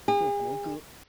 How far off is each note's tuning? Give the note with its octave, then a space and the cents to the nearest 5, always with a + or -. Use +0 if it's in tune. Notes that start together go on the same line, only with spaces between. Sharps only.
G#4 -40